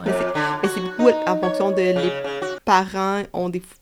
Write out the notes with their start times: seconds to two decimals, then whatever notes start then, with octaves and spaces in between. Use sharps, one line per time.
0.06 F2
0.35 D3
0.63 F#4
0.99 D#4
1.43 C#5
1.96 C#3
2.24 C#3
2.42 F#4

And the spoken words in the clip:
Ouais. Mais c'est Mais c'est beaucoup en fonction de les parents ont des.